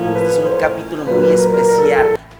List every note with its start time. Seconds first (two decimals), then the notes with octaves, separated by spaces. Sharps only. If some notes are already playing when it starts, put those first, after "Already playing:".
Already playing: A2 F3 A#3
0.15 B4
0.45 C5
1.07 A#2 F#3 A#3 B4
1.23 B4
1.38 A#4
1.46 B4
1.54 A#4
1.69 A#4
1.78 A4
1.98 A4